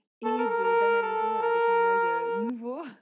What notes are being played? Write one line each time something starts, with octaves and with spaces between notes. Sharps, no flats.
A4
A#4
A#4
A#4
A4
A#4
A#4